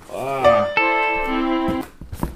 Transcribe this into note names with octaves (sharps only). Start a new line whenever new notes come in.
D5
E4 A4 C5
C4 E4